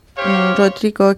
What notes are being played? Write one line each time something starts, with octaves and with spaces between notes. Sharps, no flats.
G4 C5 C#5 F5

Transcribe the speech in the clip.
Rodrigo